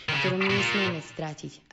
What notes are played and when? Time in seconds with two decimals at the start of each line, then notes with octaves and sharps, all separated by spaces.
0.09 D#3
0.12 C#3
0.50 B2
0.58 A#2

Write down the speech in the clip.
ktorú my nesmieme stratiť.